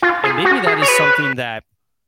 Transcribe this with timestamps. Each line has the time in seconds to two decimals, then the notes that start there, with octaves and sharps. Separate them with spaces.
0.02 F4
0.24 G#4
0.45 F#4
0.66 G#4
0.82 C#5
0.88 B4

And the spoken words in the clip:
And maybe that is something that